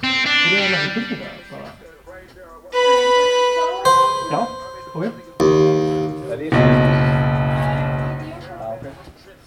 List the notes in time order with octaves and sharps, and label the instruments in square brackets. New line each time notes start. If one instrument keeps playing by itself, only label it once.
[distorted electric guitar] C4
D4
G3
[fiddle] B4 B5
[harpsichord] C5
D#2
[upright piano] F#1 B1